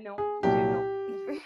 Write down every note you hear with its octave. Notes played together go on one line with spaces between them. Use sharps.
G#4
C2 A#2 F#3 G4